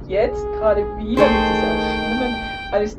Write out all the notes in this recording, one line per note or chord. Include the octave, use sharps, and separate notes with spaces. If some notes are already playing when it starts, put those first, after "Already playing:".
G#4
D#3 A3 G#4 C5 G5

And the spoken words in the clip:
jetzt gerade wieder mit dieser schlimmen alles